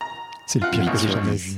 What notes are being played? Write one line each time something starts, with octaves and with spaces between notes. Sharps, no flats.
A#5
F4 F5 F#5
A1 B2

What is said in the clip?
c'est le pire que j'ai jamais 10.